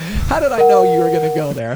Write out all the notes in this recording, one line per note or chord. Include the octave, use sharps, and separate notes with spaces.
A#4 F#5